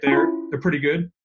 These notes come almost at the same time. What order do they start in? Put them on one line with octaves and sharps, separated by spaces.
C#4 F4 E4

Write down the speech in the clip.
They're they're pretty good.